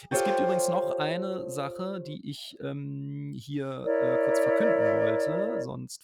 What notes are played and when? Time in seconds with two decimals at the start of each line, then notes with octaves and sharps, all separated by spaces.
0.11 F4 G4 A4 C5 C#5 G5
3.85 E4 A#4 C#5 D5